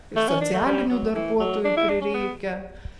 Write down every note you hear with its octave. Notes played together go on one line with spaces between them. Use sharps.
A3
C#4
D4
A3
G3
F#3
E3
F#3
D4
E4
D4
C#4
B3